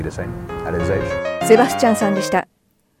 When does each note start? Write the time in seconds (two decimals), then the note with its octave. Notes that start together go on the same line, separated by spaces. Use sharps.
0.20 F3
0.49 F2 G#4
0.80 C#3 F3 C#5
1.01 C5
1.10 F2 C#5
1.25 D#5
1.41 C#3 F3 F5
1.56 G5
1.70 G2 F5
1.86 D#5
2.01 D#3 C#5
2.17 C5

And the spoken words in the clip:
セバスチャンさんでした。